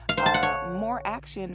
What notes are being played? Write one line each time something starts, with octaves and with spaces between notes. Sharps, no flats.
F5
C5
A5
F#5
C#5